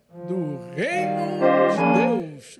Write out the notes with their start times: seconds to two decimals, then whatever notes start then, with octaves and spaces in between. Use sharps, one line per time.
0.12 F3
0.91 D#3 G3 F5
1.40 C#4 F4 G4 C5 D#5 F5
1.76 F3 A#3 C#4 D4 G#4 G#5 B5